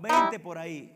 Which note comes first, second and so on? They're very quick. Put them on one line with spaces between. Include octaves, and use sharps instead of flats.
D#4 E4 G3